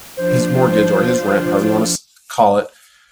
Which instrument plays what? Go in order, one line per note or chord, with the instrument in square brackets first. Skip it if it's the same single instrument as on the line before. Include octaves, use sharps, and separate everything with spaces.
[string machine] F3 D4 F4 [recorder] C5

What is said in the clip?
his mortgage or his rent, however you want to call it,